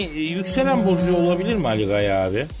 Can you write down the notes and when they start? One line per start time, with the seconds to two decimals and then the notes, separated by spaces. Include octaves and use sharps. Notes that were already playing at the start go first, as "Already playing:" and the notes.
0.24 F3 F#3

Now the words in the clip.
e, yükselen bozuyor olabilir mi Ali Gaya abi?